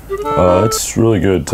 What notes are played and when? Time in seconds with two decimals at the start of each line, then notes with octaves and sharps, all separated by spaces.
0.09 G4
0.17 G#4
0.24 D4 A4
0.47 D#4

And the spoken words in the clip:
Uh, it's really good.